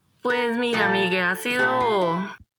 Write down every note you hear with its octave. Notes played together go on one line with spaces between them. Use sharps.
A#4
A#2 F3 A3 A4
A#2 F3 A3 G4
F4
E4